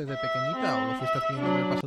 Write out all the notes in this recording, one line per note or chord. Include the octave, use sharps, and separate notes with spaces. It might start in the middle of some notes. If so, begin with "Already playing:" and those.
E5
C4
E5
F#3 D4